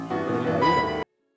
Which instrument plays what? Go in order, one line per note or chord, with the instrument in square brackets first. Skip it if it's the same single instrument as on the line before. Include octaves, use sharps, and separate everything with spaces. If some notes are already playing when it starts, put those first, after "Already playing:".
Already playing: [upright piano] A1
G2 E3 B3 F#4
A1
G2 E3 B3 F#4
[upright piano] D#2 [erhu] B5
[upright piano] D#3 A3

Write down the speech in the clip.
o de levadura,